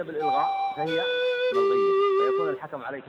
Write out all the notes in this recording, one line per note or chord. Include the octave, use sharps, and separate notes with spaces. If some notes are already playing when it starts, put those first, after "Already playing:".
G5
B4
G4